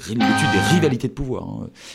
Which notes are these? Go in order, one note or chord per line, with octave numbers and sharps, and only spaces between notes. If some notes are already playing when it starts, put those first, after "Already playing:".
G#2 C4 G5 D#6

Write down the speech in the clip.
l'étude des rivalités de pouvoir hein,